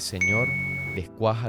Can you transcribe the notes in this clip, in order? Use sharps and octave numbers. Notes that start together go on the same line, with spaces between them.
F#2 C#3 F#3 C#7